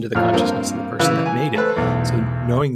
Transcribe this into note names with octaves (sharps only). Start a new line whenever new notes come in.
A1 F2 A2 F4 F6
G2 A#3 C4
C#3 E3 B4
G#5
A3 A4 B4 C5
B1 E2